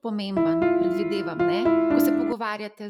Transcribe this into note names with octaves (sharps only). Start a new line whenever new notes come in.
E4
F4
F4
E4
D4